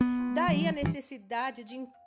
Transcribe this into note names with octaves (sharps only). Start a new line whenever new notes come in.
B3
F3 G3
G2 C#3 E3